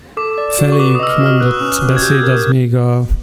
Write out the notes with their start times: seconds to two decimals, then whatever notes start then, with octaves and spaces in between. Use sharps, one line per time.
0.17 A4 D6
0.38 D5
0.59 F#4
0.72 C#6
0.78 B4 D6
0.90 D6
0.95 D#6
1.00 D#5 E6
1.09 F6
1.20 F#4
1.26 F6
1.40 B4 F#6
1.61 C#4
1.82 F#4
1.97 G#6
2.02 G4 G6
2.23 A#4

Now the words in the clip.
feléjük mondott beszéd az még a